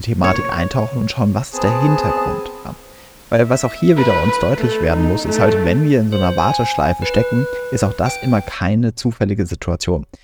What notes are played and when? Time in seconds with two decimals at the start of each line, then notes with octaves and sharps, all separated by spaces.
0.24 C#5
1.53 B3 C4 G#4 A5
3.46 E5
3.97 B4
4.57 A3
4.91 D#4
5.23 A3
6.12 C5
6.38 G#5
7.02 B4
7.16 B4
8.06 G5